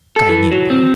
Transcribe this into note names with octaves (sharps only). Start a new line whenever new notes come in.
A4
E3
F#3
C4